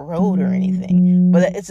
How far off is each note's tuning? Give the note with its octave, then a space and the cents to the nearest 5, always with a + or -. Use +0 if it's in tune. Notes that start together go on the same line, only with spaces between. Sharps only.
F#3 +15
F#3 -45